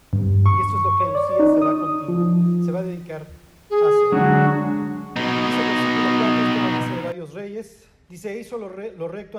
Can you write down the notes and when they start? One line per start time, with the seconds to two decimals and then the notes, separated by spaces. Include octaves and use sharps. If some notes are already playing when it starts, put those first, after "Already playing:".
0.13 G2
0.46 C#6
1.00 C#5
1.15 D5
1.39 D#4
1.62 D#6
2.08 F3
3.70 G#4
4.12 D3 F#3 G#3 D4 F#4
5.16 B2 D#4